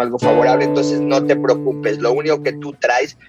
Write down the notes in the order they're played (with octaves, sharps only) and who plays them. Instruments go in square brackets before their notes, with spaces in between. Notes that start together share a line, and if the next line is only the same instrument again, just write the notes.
[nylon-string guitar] D3 B3 D4 B4 C#5 D#5